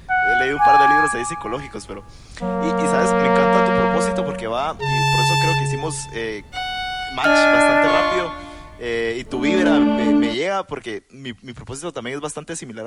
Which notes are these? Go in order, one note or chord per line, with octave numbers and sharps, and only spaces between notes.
F#5
G#5 D6
F#3 A#3
C#3 A5
F#5
D4 D#5 G#5 F6
F4 C#6
A3 D4